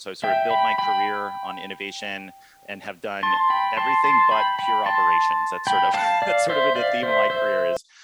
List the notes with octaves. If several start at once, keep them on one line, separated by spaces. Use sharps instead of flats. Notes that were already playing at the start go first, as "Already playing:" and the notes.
E5 G5
G5 B5
G5 B5
A5 C6
G5 B5
A5 C6
A5 C6
G5 B5
G5 B5
A5 C6
G5 B5
F5 A5
D5 F5
C5 E5
D5 F5
C5 E5
C5 E5